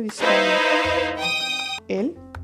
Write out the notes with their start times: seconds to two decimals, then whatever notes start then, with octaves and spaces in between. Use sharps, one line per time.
0.20 D#4 E4 B4 C5 F5
1.16 G5 D#6